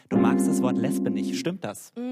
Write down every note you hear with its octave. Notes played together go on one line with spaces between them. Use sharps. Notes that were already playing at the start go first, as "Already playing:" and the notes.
G3 G#3 A#3 C4 C#4 F4